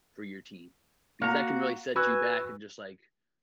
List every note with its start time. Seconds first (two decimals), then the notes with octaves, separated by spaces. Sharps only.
1.22 A#3 F#4 F#5 A#5
1.96 F#4 B4 G#5 B5 E6 F#6